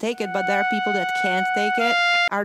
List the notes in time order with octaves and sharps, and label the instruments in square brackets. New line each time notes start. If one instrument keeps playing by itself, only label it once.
[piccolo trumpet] F#5
F5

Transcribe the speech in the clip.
take it, but there are people that can't take it. Are